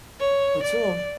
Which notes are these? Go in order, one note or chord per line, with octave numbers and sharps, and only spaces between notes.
C#5
D5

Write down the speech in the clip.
我做，